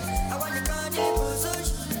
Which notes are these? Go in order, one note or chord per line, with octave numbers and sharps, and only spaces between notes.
G5
G6 A#6
A4 B4 E5 F5 G#5 A#5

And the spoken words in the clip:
I want the car, push.